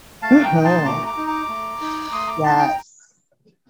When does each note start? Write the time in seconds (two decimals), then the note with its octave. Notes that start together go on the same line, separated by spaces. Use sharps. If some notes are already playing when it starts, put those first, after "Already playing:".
0.22 A3 F5 A5
0.43 G5 A#5
0.54 D#4
0.64 A5 C6
0.85 A3 A#5 D6
1.07 A#5 D6
1.17 D#4
1.28 A#5 D6
1.49 A3
1.81 D#4
2.12 A3 C6 D#6
2.27 A#5 D6
2.43 D#4 A5 C6
2.58 G5 A#5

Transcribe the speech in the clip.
Mm-hmm. Yes.